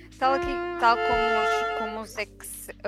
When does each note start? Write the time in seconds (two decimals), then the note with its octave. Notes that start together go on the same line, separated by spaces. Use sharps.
0.24 F4
0.94 A4 F5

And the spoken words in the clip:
Tal, aqui, tal como os, como os Ex,